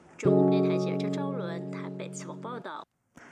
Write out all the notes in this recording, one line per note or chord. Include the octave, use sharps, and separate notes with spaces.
C#3 F#3 F#4 G#4 A4 D#5